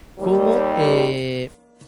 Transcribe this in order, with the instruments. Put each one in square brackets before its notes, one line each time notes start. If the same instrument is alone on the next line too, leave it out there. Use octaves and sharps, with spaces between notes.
[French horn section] D#2 G3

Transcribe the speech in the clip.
como eh,